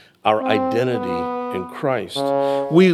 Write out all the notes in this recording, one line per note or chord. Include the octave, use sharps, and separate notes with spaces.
C4
B3
C#3